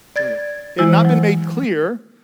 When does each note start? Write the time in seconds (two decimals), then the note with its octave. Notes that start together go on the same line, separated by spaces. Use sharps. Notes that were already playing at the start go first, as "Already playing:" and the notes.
0.16 D5 G#6 A6
0.78 E3 G#3 E4 C5
1.05 F#3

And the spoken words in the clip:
There we go. It had not been made clear